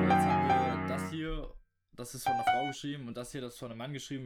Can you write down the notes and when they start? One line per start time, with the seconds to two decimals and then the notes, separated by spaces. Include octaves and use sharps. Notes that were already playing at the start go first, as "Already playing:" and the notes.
Already playing: F#2 D#3 F#3 A#3
0.10 G5
0.30 G#5
0.50 G5
2.26 G5
2.47 F#5